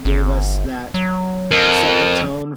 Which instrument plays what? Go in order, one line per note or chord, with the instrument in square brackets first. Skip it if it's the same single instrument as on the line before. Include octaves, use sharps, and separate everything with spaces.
[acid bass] G1
F#3
[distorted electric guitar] F2 [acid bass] A#4